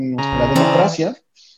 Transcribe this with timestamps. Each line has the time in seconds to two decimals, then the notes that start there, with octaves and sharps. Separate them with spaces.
0.18 C#3 A#5
0.32 A#1
0.55 E3 C4 D4 F4